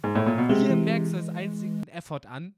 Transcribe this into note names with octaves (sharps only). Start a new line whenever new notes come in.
G#2
A2
A#2
B2
C3 G#3
E3